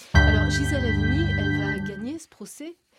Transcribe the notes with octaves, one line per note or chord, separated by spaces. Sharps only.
D2 G2 G6 B6